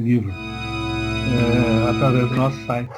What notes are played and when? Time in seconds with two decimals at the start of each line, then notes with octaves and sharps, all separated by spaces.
0.29 C2 A2 E4 F#5 D#6